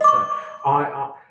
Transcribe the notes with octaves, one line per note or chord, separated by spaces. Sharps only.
D#5 C#6 D6